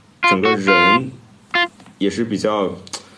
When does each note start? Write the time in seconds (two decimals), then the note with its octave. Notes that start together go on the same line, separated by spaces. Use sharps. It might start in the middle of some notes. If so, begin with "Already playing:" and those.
0.24 F4
0.45 F#4
0.68 F4
1.55 F4